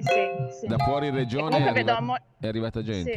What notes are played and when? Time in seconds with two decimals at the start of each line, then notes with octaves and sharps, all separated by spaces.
0.07 G4 C5 F5
0.80 F5 G#5 D#6
1.52 D5 G5 A#5